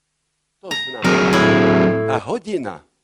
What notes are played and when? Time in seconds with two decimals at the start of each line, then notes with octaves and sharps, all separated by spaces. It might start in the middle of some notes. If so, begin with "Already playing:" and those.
0.71 A#5
1.04 F#3 C4 G#4 A#4
1.33 A2 E4